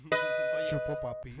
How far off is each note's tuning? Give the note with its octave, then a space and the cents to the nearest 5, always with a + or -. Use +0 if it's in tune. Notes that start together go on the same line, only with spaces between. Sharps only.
B4 +0 D#5 +0